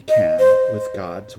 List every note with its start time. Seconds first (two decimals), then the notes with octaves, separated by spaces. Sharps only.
0.09 D#5
0.39 C5